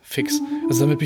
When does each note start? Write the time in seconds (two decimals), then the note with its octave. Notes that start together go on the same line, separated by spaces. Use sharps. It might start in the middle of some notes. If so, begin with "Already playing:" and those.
0.18 D4
0.29 D4
0.39 C#4
0.50 D4
0.61 E4